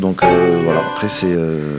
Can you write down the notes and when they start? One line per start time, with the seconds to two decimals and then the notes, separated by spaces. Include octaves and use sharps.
0.22 C3 C#4 F#4 G5
0.68 D4 B4 C5 D5